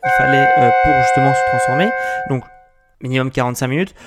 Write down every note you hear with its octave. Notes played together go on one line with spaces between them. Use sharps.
C5 F#5